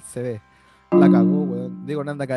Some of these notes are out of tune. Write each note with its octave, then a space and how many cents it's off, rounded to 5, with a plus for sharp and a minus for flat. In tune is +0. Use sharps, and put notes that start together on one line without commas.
F#3 +0 D4 +0 F4 -20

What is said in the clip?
CV. La cagó, weón. Diego Nanda acá